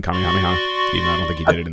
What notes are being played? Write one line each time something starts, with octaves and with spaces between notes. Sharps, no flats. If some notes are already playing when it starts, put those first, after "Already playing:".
F#4 D5 C6 C#6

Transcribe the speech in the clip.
Kamehameha, even though I don't think he did it in